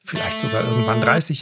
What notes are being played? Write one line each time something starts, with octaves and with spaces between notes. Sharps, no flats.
A3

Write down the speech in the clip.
vielleicht sogar irgendwann 30